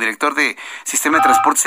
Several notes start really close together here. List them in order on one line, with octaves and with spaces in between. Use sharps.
D#6 E6 G5